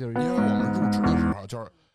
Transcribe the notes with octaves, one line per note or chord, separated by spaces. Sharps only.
B3
G#2
G#2
G#2
E2